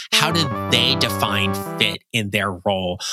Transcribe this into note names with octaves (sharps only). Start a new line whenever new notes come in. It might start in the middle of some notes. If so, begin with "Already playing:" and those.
A3
G2 D5
C#5
G2 D5
E3
G2
D5
G2 C#5
G2
G3
E3